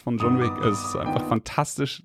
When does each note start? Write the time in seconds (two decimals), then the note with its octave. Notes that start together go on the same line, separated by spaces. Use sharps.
0.20 G2 D#3 B3 D#6
0.41 D6
0.63 D#6
0.84 D#6
1.06 D#2 D#3 B3 D4 F4 G5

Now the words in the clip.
von John Wick. Es ist einfach fantastisch,